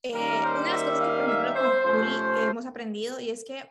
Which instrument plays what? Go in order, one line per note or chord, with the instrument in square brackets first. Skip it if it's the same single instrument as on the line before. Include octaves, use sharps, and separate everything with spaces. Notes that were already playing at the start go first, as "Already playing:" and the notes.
[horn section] D#3 G3 A#3 C#4 A#4
C5
E5
F5
E5
C5
C3 F3 A3 C#4 C5